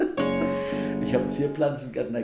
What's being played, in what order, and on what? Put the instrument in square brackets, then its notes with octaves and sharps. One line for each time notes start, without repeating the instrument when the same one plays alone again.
[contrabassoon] F#1 [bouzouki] G#3 C#5
[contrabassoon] G1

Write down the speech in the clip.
ich habe Zierpflanzengärtner